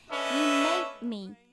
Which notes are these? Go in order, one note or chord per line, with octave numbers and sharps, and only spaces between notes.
C#4 D4 A4 B4 D#5 E5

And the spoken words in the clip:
，you made me